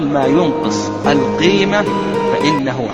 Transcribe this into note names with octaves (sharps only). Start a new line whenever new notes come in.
G#2 A#4
G#2
G#3 A#4
D#3
G3 B4
A#4
G3
B4